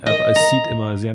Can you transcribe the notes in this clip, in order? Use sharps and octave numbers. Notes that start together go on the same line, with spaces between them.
D#5
A#5